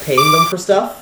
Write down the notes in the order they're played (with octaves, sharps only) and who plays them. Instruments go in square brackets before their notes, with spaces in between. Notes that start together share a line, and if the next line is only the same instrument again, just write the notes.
[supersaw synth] D6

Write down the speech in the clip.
paying them for stuff.